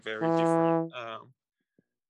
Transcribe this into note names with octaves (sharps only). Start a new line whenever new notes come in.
E3